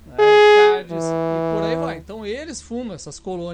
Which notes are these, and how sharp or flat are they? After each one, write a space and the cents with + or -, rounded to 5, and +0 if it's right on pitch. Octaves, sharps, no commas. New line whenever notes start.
G#4 +15
E3 -10